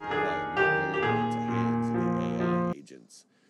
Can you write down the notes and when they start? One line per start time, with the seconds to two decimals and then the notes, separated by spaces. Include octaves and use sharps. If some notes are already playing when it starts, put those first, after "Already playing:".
Already playing: D#3 G#4 A#4
0.10 D4 G#4
0.56 D#3 G4
0.94 G4
1.03 A#2 G#4
1.48 A#2
1.94 F3
2.40 F3